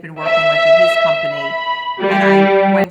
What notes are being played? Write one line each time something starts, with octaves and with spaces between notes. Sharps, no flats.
E5
B5
G3